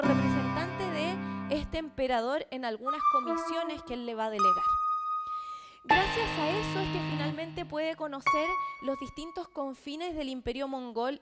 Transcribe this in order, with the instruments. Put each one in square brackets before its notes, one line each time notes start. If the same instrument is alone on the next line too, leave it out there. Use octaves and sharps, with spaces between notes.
[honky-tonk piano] G2 C3
[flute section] D#6
D6
E4
[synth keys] D#6
[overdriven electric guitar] D#3 C4 [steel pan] A5
[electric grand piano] C#6 C#7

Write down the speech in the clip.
representante de este emperador en algunas comisiones que él le va a delegar. Gracias a eso es que finalmente puede conocer los distintos confines del imperio mongol